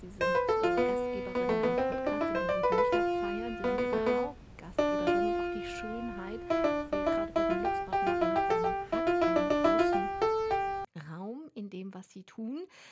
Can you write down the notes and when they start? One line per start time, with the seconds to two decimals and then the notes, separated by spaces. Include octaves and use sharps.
0.21 C5
0.35 B4
0.49 A4
0.63 F4
0.77 B3
1.35 B3
1.49 A3
1.63 B3
1.78 C4
1.92 C4
2.06 D4
2.21 E4
2.35 C5
2.49 D5
2.63 B4
2.72 A4
2.78 B4
2.92 F4
3.64 B3
3.78 B3
3.93 A3
4.06 B3
4.78 D4
5.07 F4
6.50 E4
6.64 D4
6.93 D4
7.06 E4
7.36 E4
7.50 F4
7.65 G4
7.93 G4
8.07 F4
8.21 E4
8.36 G4
8.50 A4
8.64 G4
8.92 E4
9.07 F4
9.21 E4
9.36 D4
9.50 D4
9.64 E4
9.79 F4
9.93 G4
10.22 A4
10.51 G4